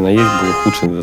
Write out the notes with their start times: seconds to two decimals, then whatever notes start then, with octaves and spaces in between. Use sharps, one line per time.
0.17 C4 F4 D#5
0.43 G#4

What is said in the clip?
на есть, было худшее